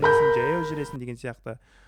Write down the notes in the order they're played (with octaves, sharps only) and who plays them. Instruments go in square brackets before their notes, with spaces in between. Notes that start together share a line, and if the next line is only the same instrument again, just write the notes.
[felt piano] A#4 B5 G6